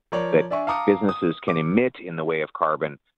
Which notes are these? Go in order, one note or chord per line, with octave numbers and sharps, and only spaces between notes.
F3 A#4 C#5 D5
D4 D5 E5 G#5 C#6
F5 A5 A#5 D6 D#6 C#7
D#6
D6